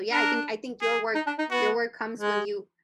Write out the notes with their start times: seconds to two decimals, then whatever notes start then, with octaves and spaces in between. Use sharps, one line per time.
0.12 D4 A#4
0.82 G#4
1.15 D#4
1.26 D4
1.39 D#4
1.50 B3 F#4
2.20 G#3